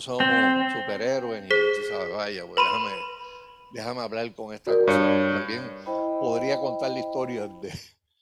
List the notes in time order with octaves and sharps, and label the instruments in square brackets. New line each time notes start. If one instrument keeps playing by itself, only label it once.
[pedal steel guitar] C4
[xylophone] G#4 C5 B6 G7
B4 B5 C6 D#7
[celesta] F#4 A#4 D5
[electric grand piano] G2 [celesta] C#5 D5 C#7
[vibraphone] E4 C5 D#5 G5 B5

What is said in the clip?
somos superhéroes ni, tú sabes, vaya, pues déjame, déjame hablar con esta cosa. También podría contar la historia de,